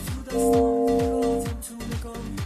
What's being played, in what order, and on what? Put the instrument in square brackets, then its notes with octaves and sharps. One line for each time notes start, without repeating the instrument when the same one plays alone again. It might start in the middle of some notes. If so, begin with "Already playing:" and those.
[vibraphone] C4 A#4 D5 F5 G#5